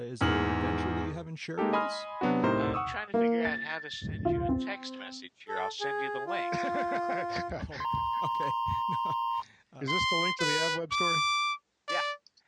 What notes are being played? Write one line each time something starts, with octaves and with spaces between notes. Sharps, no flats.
E2 G#2 F6 F#7
G#3 A#3 D#4 G4 A4
D#5 G#5 B5 C6 D#6 F6
C3 F#3 B3 D4 F#4
A2 C3 D#4 A#4 C5
F#5 C#6 D#6 E6
A#3
A6
F4
C4
A4
G#4
F4
A#5 C6
C6
B4
D6
D5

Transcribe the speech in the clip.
is there an adventure that you haven't shared with us? I'm trying to figure out how to send you a text message here. I'll send you the link. Okay. No. Is this the link to the AvWeb story? yeah.